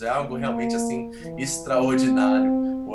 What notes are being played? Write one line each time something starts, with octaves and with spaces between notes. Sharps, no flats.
A#3
E3
C4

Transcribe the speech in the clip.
É algo realmente assim extraordinário o